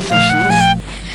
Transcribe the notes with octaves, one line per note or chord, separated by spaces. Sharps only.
A#2 F3 A3 F5
F#5
A#2 F3 A3 G#5
G5